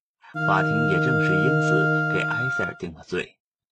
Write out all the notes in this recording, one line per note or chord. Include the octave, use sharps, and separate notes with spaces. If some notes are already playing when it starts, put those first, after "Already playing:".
D#3 F5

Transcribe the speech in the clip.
法庭也正是因此给埃塞尔定了罪。